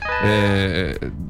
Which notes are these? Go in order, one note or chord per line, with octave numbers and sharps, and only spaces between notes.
B4 D#5 G#5 A5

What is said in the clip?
é,